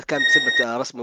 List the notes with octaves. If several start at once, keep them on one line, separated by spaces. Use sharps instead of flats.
A#6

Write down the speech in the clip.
كان بسبة رسمه